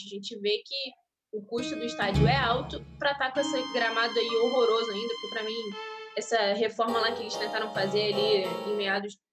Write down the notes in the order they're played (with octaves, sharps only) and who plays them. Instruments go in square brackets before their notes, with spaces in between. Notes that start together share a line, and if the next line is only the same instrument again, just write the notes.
[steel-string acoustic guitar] D#4
A#3
[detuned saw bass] C#2 [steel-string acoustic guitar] E3 A3 C#4
[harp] C#4 D#4 [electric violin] C6
[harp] D6
[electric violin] A4
[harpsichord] G2 B3 G4 G#4 A#4
C#4 D#4 F4 F5
C#3 E3 G#3 C#4
C3 E3 A3 C4 C#4
A3 E4 A#4 C#5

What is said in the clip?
A gente vê que o custo do estádio é alto para estar tá com esse gramado aí horroroso ainda, porque para mim essa reforma lá que eles tentaram fazer ali em meados